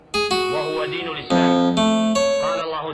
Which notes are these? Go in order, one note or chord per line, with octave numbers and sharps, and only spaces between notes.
G#4
F#4
F2
A3
C#5